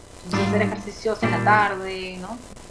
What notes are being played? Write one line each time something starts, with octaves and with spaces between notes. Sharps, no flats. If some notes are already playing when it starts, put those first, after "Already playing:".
G#2 G3 D4 F4
A#2 G3 D4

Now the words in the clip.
Entonces hacer ejercicios en la tarde, ¿no?